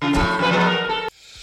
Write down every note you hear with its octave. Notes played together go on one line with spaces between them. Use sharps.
C#3 F4
F2 A2 A4
F2 B4
F3 G#3 B3
A#4
A4